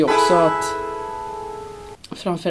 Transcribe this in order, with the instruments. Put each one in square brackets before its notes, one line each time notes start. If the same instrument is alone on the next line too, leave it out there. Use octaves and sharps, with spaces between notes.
[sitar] E4 B4 [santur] G#4 A4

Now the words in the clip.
ju också att framför